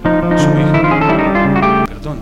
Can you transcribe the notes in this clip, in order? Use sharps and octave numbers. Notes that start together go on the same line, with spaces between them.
F3 D#4
F3
D#4
D3
F3
D#3 E4
F4
C#4 G#4
A4
G3 E4
D#4
G3
F4
C#3
F#4
A3 G4